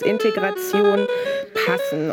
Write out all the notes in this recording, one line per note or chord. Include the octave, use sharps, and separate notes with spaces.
B4
A4
G#4
F#4
G#4
G#4
B4
B4
C#5
A4
B4
C#5